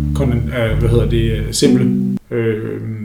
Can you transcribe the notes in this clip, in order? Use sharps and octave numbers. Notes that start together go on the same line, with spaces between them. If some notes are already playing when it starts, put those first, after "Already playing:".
Already playing: D2 D3 A3 D4
G1 F#2 D3
C3 G3 B3 F#4